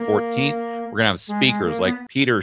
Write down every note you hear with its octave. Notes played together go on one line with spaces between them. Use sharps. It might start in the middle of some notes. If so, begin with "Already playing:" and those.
Already playing: A#3
G#3
G#3
A#3
B3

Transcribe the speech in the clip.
14th. We're going to have speakers like Peter